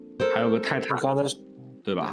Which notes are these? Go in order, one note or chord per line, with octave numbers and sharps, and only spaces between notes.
A4 A#4 C5